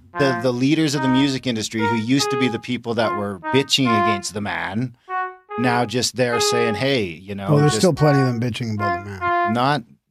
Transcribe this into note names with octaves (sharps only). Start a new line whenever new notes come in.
F3
D#4
A#4
G#4
F4
D#4
F4
F#4
G#4
G#4
F#4
F#4
F4
F4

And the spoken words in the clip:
the the leaders of the music industry who used to be the people that were bitching against the man, now just there saying, "Hey, you know, oh, there's just still plenty of them bitching about the man, not